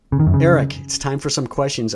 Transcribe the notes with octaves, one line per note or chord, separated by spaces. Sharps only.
C#3
D#3
F#2
C#3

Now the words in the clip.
Eric, it's time for some questions.